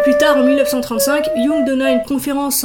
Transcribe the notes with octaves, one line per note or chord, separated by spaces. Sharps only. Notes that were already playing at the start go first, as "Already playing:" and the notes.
Already playing: D5
C#5
D5
D#5
E5
E5
E5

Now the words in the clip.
plus tard, en 1935, Jung donna une conférence